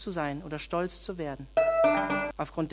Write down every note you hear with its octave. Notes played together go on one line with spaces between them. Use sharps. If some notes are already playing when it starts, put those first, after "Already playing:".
E5
D4
G3
D4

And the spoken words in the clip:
zu sein oder stolz zu werden, aufgrund